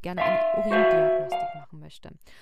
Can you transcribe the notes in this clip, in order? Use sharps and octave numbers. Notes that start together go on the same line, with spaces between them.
E5 F5 C6
F#4 C5 E5 F5
F5